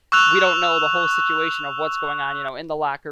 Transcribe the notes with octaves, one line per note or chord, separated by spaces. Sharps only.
C#6 E6 F#6 F7